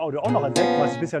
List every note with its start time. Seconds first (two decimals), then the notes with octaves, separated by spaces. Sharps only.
0.25 A#2 G#4
0.56 F3 B3 C#4